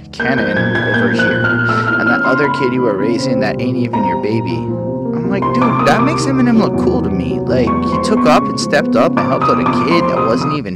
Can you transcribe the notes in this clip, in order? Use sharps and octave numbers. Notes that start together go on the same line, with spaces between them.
A#3 G6
F3 G6
A#2 G#6
A#2 G#6
A#3 G6
F3
F#6
A#2
F6
A#2
A3 E6
E3 F6
C#4 F6
C#3 C6
A3 B5
E3
C#4
C#3
C4
G3
A#2
A#2
C4 A#5
G3
A#2
A#2
F3
C3
A#3
C2
F3 C6
C3 D6
A#3 D#6
C2 D6
D#3
C3
F#3
E2
D#3
C3
F#3
E2
G#3 C#6
F3
C6
B3
C#6
C#3
G#3
F3
B3
C#3
F3 D6
C3
D#6
F2
D6
F2
F3 C6
C3
D#6
F2
D#6